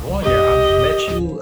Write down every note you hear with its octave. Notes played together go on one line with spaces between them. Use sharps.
G4 D#5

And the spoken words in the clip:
going there, I met you.